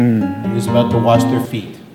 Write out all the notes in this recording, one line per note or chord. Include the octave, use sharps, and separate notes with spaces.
C#4
G3
A#2
A#2
C4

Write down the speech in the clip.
And he was about to wash their feet.